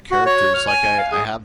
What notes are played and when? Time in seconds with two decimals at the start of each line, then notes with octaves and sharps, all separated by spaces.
0.11 F#4
0.26 C#5
0.54 F6
0.67 G#5
0.98 F5
1.12 G#4